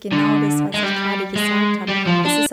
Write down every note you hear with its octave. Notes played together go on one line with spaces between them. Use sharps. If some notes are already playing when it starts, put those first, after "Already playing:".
D3
G#3
G3
G#3
G3
F3
D4